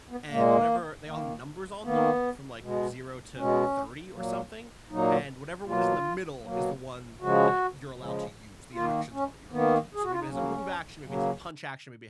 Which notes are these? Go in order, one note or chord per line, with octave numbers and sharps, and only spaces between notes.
B3
A#2 G#3 A#3
D#3 A#3
D#3 A#3 B3
B2 G#3
B2 G#3 C#4
A#2 F#3 A#3
A#2 F#3 A#3 D#4
B2 F#3 A#3 F4
B2 F#3 A#3
C#3 F3 G#3 F#4
C#3 F3 G#3
D#3 A#3 F4
C#4
D#3 A#3 B3
G#4
F#4
F4
D#4
C#3 F#3 A#3 C#4
C#3 F#3 A#3